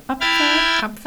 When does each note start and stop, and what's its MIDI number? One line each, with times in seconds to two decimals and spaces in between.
0.21 0.80 64
0.21 0.80 79
0.21 0.80 83
0.21 0.80 89
0.21 0.80 92
0.21 0.80 93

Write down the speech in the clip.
Abfahrt? Abfahrt.